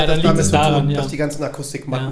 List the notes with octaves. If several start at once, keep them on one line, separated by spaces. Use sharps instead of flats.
D3 G3
F#2
D3
D3